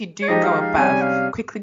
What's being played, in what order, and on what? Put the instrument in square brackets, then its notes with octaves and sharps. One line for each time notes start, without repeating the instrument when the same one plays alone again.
[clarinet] C#5
[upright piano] F3 G#3 D#4 G4 [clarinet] D#5
[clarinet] F5
F5
[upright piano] C3 G3 C#4 [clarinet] G#5
[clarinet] F5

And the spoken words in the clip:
you do go above, quickly